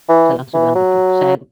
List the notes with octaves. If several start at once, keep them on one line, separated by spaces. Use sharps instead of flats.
E3
E3
F#3